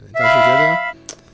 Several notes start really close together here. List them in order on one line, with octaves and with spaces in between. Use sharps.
E5 F5 B5